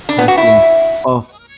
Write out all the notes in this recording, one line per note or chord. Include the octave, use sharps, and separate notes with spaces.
D4
B3
F#4
E4